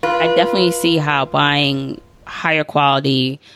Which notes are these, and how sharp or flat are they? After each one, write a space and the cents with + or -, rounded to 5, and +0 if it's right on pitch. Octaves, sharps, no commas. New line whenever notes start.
F4 -15 B4 -30